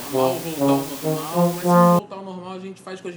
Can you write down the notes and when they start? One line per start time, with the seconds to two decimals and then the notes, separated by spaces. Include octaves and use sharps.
0.13 C3
0.59 C#3
1.03 D#3
1.34 F3
1.63 F3